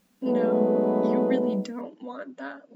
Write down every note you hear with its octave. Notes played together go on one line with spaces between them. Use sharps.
F#3 G#3 A3 B3 D#4 B4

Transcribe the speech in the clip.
no, you really don't want that.